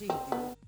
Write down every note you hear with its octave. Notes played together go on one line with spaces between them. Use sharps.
C4
B3